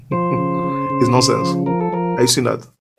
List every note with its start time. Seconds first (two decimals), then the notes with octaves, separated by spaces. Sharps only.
0.12 F3 C5
0.38 C#3
0.64 C#3
0.90 C#3
1.15 C#3
1.41 F3
1.66 F3 A#4
1.81 A4
1.93 F3 A#4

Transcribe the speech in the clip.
is nonsense. Are you seeing that?